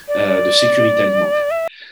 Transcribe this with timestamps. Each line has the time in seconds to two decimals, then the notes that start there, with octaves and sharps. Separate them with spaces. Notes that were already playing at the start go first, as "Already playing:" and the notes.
0.08 D5
1.51 E5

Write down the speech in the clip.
euh, de sécurité alimentaire.